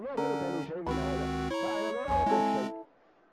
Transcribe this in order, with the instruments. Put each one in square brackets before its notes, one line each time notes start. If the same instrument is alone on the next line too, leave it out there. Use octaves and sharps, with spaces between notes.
[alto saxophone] D3 [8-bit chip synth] C#4 [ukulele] A#4
[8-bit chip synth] C#2 D#3 C4 [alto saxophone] F#4 [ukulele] B5
[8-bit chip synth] E4 A#5 [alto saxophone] C#5
[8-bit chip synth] A#1 E2 [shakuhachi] G#5
[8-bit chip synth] G#3 C4 [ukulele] E4 A4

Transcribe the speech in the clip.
ما قلت لي شيء من هذا. فأنا ما أعطيك شيء.